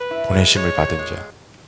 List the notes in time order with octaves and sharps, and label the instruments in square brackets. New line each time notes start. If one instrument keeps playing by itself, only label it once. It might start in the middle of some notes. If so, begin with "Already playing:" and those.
Already playing: [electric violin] B4
[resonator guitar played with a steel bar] E4
G#3
[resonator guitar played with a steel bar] G#3 [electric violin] C#5
[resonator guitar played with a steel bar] A#2
G#3